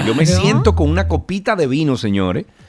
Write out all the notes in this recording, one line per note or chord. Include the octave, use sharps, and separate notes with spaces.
D#3
F#2
D#3
C3
E2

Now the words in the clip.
Yo me siento con una copita de vino, señores